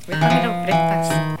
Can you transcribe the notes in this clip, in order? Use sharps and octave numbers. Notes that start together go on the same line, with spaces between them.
D#3
E3
F3
E3
D#3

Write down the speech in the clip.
Después me lo prestas. Sí.